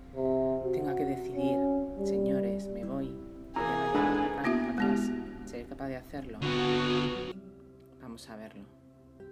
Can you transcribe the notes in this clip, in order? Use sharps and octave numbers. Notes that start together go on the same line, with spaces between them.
C3
F#4
C#4
G3
E3 A#3 G#4 A#5
G#2 D4 A4 B4 G#5
A#3 B3 E4 F#4 E5
G#3 B3 G4
D3 B3 F#4